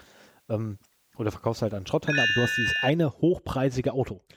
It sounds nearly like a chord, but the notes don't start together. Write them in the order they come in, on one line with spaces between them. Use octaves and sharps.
G#6 D#7 F#6 A6 F7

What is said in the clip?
Ähm, oder verkaufst halt an Schrotthändler, aber du hast dieses eine hochpreisige Auto.